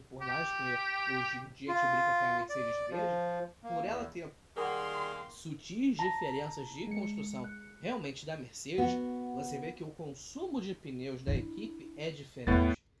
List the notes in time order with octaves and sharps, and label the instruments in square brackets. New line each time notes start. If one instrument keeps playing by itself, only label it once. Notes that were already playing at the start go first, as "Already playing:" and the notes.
[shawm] G4
[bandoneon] F4
D5
F3
A#3
E2
[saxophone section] D#3 G3 A#3 [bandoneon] G#4 [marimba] A#4 F#5 [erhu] C6
[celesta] A5 A#6 [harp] A#5
[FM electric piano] G#3 C#7
[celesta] F#6
[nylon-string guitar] B3 F#4
[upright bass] D4 E4
[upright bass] E2 [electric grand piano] A2 B3 A6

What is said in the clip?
por mais que hoje em dia a gente brinca que é a Mercedes verde, por ela ter sutis diferenças de construção realmente da Mercedes, você vê que o consumo de pneus da equipe é diferente.